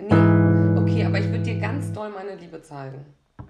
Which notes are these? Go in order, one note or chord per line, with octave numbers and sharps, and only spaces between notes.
G#2 E3